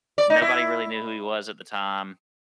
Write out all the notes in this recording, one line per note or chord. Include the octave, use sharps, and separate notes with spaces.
D5
D#4
E4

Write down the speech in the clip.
nobody really knew who he was at the time.